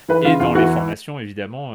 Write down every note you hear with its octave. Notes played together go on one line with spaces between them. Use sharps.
E3 B4
C#3 F4
E2 F4
E3 F#4